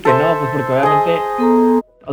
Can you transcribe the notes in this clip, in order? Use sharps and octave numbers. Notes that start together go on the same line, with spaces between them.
A4 C5 E5
G#4 D#5
B3 A4 A#5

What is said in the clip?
que no, pues porque obviamente o